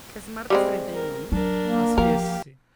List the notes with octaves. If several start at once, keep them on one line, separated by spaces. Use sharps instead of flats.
G3 G#3 C4
A#4
F#3 D4 A#4
A#3
F3 G4 A#4 F5